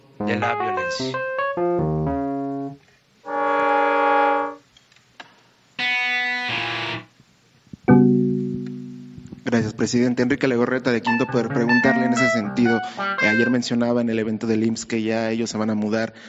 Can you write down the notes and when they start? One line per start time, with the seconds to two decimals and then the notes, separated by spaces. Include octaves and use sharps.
0.20 G#2
0.42 G#4
0.60 F#4
0.77 C5
1.00 C3
1.14 C5
1.39 C#5
1.57 F3
1.79 D#2
2.06 C#3
3.26 D4 G#4 A#4 C#5 G#5 C#6
5.79 B3
6.49 A#2 E3
7.88 C#3 G3 B3 F#4
11.06 A5
11.29 C3
11.50 C#3
11.69 A5
11.83 A#3
12.17 E5
12.44 C2
12.66 F#5
12.98 G3
13.18 C5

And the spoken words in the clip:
de la violencia. Gracias, presidente. Enrique Legorreta de Quinto Poder. Preguntarle en ese sentido, eh, ayer mencionaba en el evento del IMSS que ya ellos se van a mudar